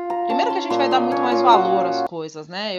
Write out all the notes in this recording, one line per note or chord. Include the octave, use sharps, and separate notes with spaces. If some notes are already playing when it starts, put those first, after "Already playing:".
Already playing: F4
A#5
C#4 A5
C6
A#2 C6
D#5
C#4 C#5
F4
F4 F#4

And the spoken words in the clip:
Primeiro que a gente vai dar muito mais valor às coisas, né?